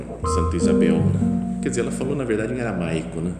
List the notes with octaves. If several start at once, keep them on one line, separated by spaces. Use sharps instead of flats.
E2 A#4 C6 D#6 E6
G3 G#3 B3 A#4
G2 D3 F#3
F#3 A#3